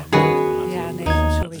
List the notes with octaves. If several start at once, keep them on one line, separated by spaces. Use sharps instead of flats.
G2 D#3 B3 C#4 F#4 G#4 B4
D#2 D#4 G#6